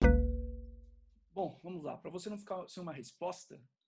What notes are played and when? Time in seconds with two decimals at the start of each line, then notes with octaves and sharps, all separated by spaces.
0.02 G1 C#2 A#3 B4